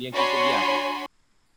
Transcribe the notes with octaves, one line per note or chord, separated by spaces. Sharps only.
D4 F#4 C#5 G#5 B5 C6